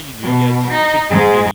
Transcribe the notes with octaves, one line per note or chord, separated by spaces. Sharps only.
B2
D#4
G#2 G#3